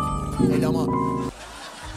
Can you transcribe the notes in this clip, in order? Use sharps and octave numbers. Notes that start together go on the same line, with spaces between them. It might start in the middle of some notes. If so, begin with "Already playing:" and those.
Already playing: D2 D3 G3 B3 D6 D#6
C3 D#3 F#3 A#3 C#4
B5
C6